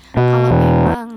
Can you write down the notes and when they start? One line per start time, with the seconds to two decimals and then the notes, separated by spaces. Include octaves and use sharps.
0.17 B2
0.50 E2